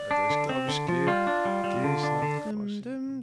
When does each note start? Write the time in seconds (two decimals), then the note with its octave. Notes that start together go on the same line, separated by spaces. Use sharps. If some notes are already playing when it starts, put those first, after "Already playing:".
Already playing: D5
0.11 D4
0.30 D3
0.49 C4
0.68 D3
0.88 F3
1.07 G3 F4
1.27 D4
1.45 G3
1.64 G3
1.84 D3
2.03 D4
2.22 D3